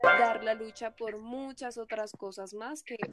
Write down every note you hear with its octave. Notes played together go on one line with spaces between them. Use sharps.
C5 D5 F5 F#5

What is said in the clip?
dar la lucha por muchas otras cosas más que